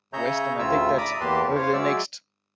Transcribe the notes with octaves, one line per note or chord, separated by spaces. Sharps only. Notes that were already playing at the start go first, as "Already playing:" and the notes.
C#3 G#4 C#5 E5 A#5 G6
D2 A2 C#3 F4 E5 E6
D5 E5 A#5 B5 D6 D#6
E2 A#3 G4 B4 A5 C6
C5 C#5 F5
F#3 G#3 D5 E5 E6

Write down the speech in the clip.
west. And I think that over the next